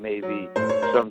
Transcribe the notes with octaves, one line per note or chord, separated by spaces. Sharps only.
F#3
A2 C5
C#5
A#4 C5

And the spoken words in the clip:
may be some